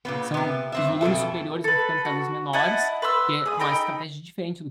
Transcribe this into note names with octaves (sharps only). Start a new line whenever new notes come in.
A#2 C#3 B3
C3 B3
G2 C4 E5
F2 B2 A4 E5
A4 B4
F#4
E4 D#5 F#5 A5
B4 C6 E6
G#4 D#6
D#4 D#5 G5 B5